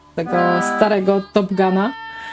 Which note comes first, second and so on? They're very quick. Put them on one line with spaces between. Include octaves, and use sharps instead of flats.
B3 G3 E4 G#3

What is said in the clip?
tego starego Top Guna,